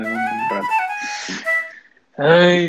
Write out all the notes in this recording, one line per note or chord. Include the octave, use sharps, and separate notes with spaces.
E5
F#5
G#5
A5
B5
B5
A5
F#5
G#5
E5